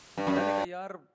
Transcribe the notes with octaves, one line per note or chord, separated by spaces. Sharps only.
G2
F#2
G2